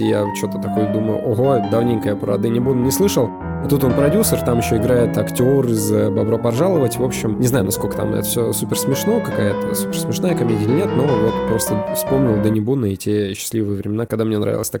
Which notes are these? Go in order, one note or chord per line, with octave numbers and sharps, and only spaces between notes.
G#5
D3 A5
G3 A#5
G2 E5
G2 F5
D5
G3 D#5
G2 D#5
G3
G2 F5
D3 G5
F#2
D3
G3
G3
F#2
F#2
F#2
F#3
E2
C#3
E2
D5
E2 D#5
E2
E5
E2
F5
E2
C#3 D#5
E3 C#5
F#2 C#5
E3 C5
G#3
C#3 A#4
F#2 A#4
F#2 A4
A#2 A4
A#2 E4
F#3 F4
C2 F#4
C2 G4
A#2 G#4
F#3 A#4
C2 B4
F3 C5
G#2
F3
G#2
G#2 B4
F3 C#5
G#3 C#5
C#5
G#2 C5
G#2 B4
G3
E3
G3
E3 F#4
G#2 G#4
G#2 A4
E3 A#4
A#4
C2 B4
F#3 B4
F#3 C5
F#3 D5
F#3 D#5
C2 D5
C2 C5
C5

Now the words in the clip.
И я что-то такое думаю, ого, давненько я про Дэнни Буна не слышал. А тут он продюсер, там еще играет актер из э, «Бобро пожаловать». В общем, не знаю, насколько там это все супер смешно, какая-то супер смешная комедия или нет, но вот просто вспомнил Дэнни Буна и те счастливые времена, когда мне нравилась эта